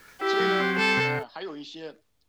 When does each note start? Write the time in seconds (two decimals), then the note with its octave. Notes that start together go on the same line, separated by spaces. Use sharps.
0.21 E4 G4
0.40 F#3
0.59 C4
0.78 G3 A4
0.97 C3